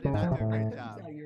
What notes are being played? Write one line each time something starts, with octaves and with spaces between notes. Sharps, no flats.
C#3
G#2
F3
C3
A2